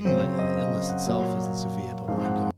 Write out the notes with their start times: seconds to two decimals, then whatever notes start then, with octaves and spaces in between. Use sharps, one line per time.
0.05 F#2 C#3 F#3 C4 C5
0.22 C5
0.39 D#5
0.56 F5
0.89 F#5
1.07 A#2 F#3 A#3
2.08 G#2 F3 G#3 C4 F5
2.25 F#5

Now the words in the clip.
and like the illness itself isn't severe. But my God,